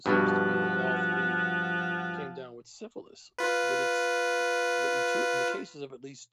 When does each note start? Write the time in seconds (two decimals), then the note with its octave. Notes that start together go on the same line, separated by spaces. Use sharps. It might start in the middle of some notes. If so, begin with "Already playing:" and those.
0.06 G2 B2 F3 F#5
3.39 F4 B4